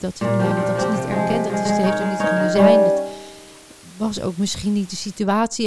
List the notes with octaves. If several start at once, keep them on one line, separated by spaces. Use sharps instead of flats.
A#2
F3 C4 G4
A#2
F3 C4 G4
C3
F3 G#3
C3
F3 G#3
G#3
D#4 A#4 C#5
G#3
D#4 A#4 C#5
D#3
G3 C#4